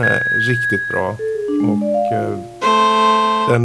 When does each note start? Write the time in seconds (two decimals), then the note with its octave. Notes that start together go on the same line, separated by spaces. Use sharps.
0.03 G#6
1.19 A4
1.35 G#4
1.48 D4
1.60 G#3
1.81 D5
1.94 F5
2.18 F4
2.62 A3 C5